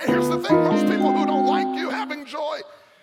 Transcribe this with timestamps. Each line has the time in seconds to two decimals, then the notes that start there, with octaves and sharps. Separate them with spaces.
0.08 D2 B3 F4
0.49 E3 D#4 F4 A#4 B5
0.72 G#3 C4 D4 C6
0.98 F#4 G5